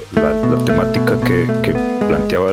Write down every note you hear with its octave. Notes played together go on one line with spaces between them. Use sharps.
A3
B2
A3
B2
B2
A3
B3
G#3